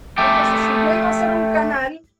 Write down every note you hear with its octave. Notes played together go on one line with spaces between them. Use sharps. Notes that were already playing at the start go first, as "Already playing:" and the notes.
A3 G4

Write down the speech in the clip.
Entonces, si yo iba a hacer un canal,